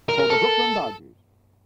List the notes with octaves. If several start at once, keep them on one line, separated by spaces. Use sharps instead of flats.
A#4
A#4
A4